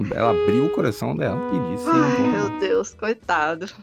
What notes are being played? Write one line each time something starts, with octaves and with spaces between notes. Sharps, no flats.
G#4
B3
B3
D#4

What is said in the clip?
Ela abriu o coração dela e disse: Ai, então tá meu bom. Deus, coitado.